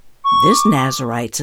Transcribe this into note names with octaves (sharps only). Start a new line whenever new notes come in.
C#6
D6